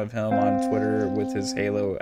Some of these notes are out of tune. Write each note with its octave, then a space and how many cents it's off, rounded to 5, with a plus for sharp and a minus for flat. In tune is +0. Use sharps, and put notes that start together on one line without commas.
C4 -5 F5 +0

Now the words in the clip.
of him on Twitter with his Halo